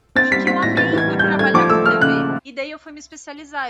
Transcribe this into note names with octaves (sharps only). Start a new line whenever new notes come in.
C4 A6
G3 B6
C4 B6
A2 A#6
E3 A6
E3 G#6
G3
G3 G6
A3 G#6
F3 D6
A3 E6
A3 F6
C#3 F#6